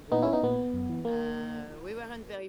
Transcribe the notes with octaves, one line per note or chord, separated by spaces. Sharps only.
A#2 B3 D#4
C#4 E4
B3 D#4
A#2 B3
F#2
E3
A#3